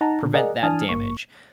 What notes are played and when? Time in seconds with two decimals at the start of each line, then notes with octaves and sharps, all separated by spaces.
0.01 D#4 F#5 A5 A#5
0.23 A#2 D3
0.34 G#4 A#4 D5 D#5 F#5
0.62 E3 D4 G#5 A5 D#6 F6
0.89 G#1 G2 A#3 C#6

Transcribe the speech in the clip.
prevent that damage.